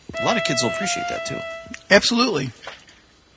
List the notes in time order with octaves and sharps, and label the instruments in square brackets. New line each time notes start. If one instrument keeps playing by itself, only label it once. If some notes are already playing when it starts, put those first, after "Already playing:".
[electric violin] E5
F5
E5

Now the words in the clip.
A lot of kids will appreciate that too. Absolutely.